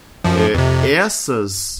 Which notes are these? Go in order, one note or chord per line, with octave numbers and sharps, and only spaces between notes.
F#2 F3
F2 C3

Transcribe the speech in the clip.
é, essas